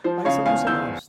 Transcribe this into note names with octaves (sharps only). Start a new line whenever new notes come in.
F3 C5
C#3 C#5 F5
E2 F5 G#5
E2 E6 G6